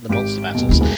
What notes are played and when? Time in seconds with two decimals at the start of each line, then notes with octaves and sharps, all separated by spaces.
0.09 G#1 G4 D7
0.54 D#1 B2
0.69 D2 E4
0.81 E1